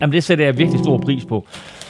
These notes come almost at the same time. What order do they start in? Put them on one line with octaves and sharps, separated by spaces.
F#3 C3 E3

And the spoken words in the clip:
Jamen, det sætter jeg virkelig stor pris på.